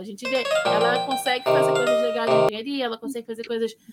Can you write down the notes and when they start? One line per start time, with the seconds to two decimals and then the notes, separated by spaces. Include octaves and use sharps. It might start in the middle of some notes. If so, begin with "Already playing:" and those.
0.25 C5
0.35 C5
0.45 C#5
0.51 D#5
0.55 F5
0.65 A#2 F3 G5
0.81 G5
0.96 G5
1.11 G5
1.26 G5
1.46 C3 D#3
1.76 F5
1.87 D#5
2.27 C3 D#3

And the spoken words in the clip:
A gente vê, ela consegue fazer coisas legais na engenharia, ela consegue fazer coisas